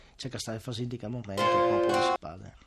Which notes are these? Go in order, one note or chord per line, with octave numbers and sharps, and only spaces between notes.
A#2 F4 C5
C4 F#4